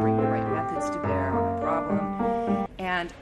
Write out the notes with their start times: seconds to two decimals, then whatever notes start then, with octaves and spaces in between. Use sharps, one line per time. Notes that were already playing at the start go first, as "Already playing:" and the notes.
Already playing: A2
0.18 C4
0.46 G4
0.76 D4
1.04 F#2
1.33 A#3
1.61 D4
1.90 G3
2.19 A#3
2.47 G3